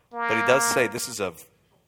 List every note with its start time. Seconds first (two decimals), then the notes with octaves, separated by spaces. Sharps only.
0.13 A#3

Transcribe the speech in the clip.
but he does say this is of